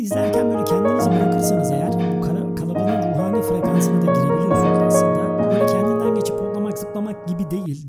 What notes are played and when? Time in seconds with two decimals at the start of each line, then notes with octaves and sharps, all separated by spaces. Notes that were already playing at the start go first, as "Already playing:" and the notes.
0.11 G#2 G#3 D#5
0.34 A#4
0.54 G#4
0.70 A#4
0.85 C#5
0.99 G#2 F3 A#3 F5
1.21 F5
1.43 D#5
1.57 F5
1.73 F5
1.87 G#2 F3 A#3
2.75 G#2 G#3 D#5
2.89 F5
3.19 C#5
3.33 A#4
3.48 A#4
3.62 C#3 F3 A#3 C#5
4.07 C#5
4.29 A#4
4.51 G#2 F3 A#3 C#5
4.66 D#5
4.80 D#5
4.94 C#5
5.24 D#5
5.38 A#2 G#3 D#5
5.61 C#5
5.82 G#4
6.05 A#4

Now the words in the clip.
izlerken böyle kendinizi bırakırsanız eğer bu kalabalığın ruhani frekansına da girebiliyorsunuz aslında. Öyle kendinden geçip hoplamak zıplamak gibi değil